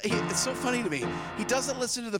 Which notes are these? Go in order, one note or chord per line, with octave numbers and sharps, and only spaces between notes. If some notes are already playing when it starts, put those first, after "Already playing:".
F1 E2 D3 F3
F1 E2 D3 F3